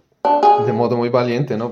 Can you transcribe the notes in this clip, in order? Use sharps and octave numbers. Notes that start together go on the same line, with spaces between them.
D4
G#4